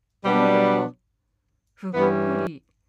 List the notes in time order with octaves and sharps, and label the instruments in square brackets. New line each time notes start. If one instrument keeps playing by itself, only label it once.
[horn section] B2 F#3 B3 D4 [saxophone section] G3
[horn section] G2 E3 G3 C#4 [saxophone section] B3